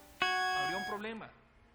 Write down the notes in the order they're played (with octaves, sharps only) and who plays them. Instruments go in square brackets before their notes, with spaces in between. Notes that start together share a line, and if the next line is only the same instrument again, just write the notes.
[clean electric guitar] F#4 [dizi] F#5 [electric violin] G#6